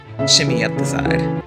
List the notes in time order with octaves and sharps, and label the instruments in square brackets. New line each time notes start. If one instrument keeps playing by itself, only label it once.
[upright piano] C#3 E5
E3
C#3
E3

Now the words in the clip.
shimmy up the side.